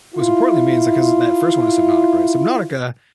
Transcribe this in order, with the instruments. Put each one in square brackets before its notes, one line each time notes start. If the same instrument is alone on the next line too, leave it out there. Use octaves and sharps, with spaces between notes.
[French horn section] E4 F4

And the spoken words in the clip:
most importantly means because that first one is subnautica right subnautica